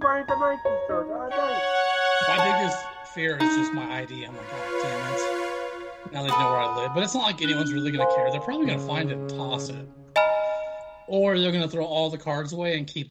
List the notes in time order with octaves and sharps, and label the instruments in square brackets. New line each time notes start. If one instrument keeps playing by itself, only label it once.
[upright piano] G#6
A#5
C#5
D#4
[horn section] C#5 F#5
[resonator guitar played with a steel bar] A5
D#4
[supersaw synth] F4 B4 C#5 F5
[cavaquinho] A4 B4 F#5 D#6
[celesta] D4 F#6 G7
A#4 C5 F5 G#5 C6
[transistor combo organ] C#3
[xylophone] D#5 G#5 A#5 B5 F6